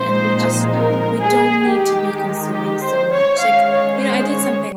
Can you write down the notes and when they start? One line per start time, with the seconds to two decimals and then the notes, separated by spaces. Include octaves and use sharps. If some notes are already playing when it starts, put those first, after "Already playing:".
Already playing: A#2 F3 G#3 C4 D#4 C5
0.76 A#4
1.21 G#4
1.64 D#3 G#3 D#4 G4
2.51 G4
2.81 C5
3.11 C#5
3.39 D#3 G#3 C#4 F5
3.69 C#5
3.98 C5
4.27 C#5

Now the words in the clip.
yeah. and we just Absolutely. we don't need to be consuming so much like you know i did something